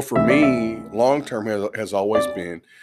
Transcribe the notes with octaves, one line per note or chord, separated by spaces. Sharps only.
D2 C3 E3 E5
D5
E5
D5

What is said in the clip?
for me long term has, has always been